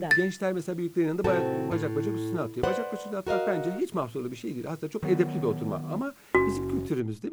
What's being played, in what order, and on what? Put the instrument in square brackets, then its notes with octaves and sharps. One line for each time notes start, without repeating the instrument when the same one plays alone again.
[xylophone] A6
[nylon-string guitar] A2 C3 C4 F#4 A4 A5
A2
B4 C5 D5 F#5
F#4 A#4 D#5 F5
[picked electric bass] D#3 F#3 B3
[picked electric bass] F#1 C#4 [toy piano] F#4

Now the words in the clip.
der. Gençler mesela büyüklerin yanında bacak, bacak bacak üstüne atıyor. Bacak bacak üstüne atmak bence hiç mahsurlu bir şey değil. Aslında çok edepli bir oturma. Ama bizim kültürümüzde